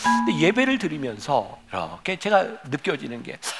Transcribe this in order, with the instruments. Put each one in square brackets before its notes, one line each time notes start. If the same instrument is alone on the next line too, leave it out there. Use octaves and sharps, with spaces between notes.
[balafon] A#3 B5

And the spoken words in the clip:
근데 예배를 드리면서 이렇게 제가 느껴지는 게